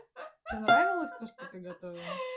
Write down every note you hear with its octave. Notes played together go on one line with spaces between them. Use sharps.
F5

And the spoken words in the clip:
Тебе нравилось то, что ты готовила?